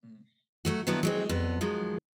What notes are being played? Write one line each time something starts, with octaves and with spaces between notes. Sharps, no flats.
F#3 A3 F#4
D#3 F3 F#3 B3 D4 E4
F#3 G#3 C4
F2 B3
D#3 F3 F#3 G#3